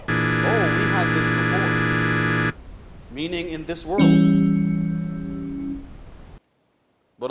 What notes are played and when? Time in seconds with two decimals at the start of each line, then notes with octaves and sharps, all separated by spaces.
0.08 A#2 E3 D4 G#4
3.98 E3 G3 C#4